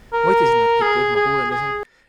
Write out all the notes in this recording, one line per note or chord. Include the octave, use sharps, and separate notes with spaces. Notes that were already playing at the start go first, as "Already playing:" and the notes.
A#4
G#4
G#4
G#4